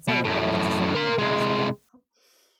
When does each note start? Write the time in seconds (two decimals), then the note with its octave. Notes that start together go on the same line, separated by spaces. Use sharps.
0.08 B2
0.25 F#2 A2
0.95 A#4 C6
1.19 C2 G#3